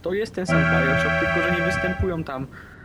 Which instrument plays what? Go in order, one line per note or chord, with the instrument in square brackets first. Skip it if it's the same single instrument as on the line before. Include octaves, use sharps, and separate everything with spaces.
[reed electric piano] E2 F6 [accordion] C#5 E5 G5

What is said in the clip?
To jest ten sam Bioshock, tylko że nie występują tam